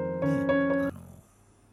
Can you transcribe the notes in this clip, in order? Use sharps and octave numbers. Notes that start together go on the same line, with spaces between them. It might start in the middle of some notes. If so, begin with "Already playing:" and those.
Already playing: F2 D#3 G#3 A#4 C5
C#4 C#5
C#4 C#5
C#5